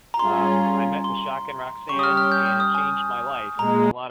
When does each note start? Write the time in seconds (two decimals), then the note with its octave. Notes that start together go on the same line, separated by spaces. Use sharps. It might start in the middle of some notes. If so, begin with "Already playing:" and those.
0.14 A#5
0.19 G3 C#4 F4 G#4 C6
1.04 C6
1.89 G3 C#4 G4 C#6
1.99 D#6
2.03 F6
2.17 F6
2.32 G6
2.46 F6
2.60 D#6
2.75 G#5
3.59 A#2 G#3 A#5